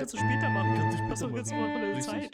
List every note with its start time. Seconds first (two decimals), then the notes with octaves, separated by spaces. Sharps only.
0.15 A2 A5
1.47 D4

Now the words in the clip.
Kannst du später machen. Kannst du später Hast doch jetzt machen. Wochenende Richtig.